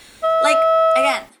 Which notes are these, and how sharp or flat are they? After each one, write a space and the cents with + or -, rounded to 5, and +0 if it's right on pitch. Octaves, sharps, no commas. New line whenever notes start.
E5 -25